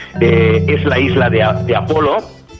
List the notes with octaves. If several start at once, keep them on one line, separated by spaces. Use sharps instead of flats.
F#2 D#3 F#3
A#2 F3 F#4